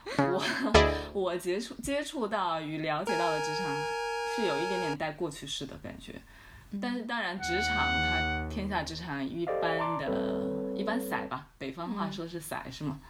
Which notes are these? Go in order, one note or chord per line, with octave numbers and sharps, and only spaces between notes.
C#3
D2 E4 G#4 D5 D#5
A#4 G#5
D#2 F#5
G4 A4 C5 D5 D#5 F5
D5 A5 A#5 C6 D6
G3 C4 A4 B4 C#5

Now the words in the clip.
我我接触接触到与了解到的职场是有一点点带过去式的感觉，但是当然职场它天下职场一般的一般色吧，北方话说是色是吗？